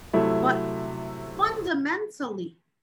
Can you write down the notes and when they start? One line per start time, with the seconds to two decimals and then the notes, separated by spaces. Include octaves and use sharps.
0.13 C3 F#3 A3 E4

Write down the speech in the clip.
but fundamentally,